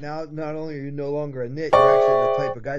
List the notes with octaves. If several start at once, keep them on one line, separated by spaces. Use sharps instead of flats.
G#4 C5 D5 E5 G5 C#6